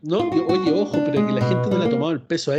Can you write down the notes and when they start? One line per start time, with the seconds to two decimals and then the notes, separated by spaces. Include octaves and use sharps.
0.19 F4
0.32 F#4
0.49 F#4
0.67 D4
0.93 D4
1.16 G#3
1.41 B2
1.71 G3
1.85 A#3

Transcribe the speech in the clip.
No, y, oye, ojo, pero que la gente no le ha tomado el peso a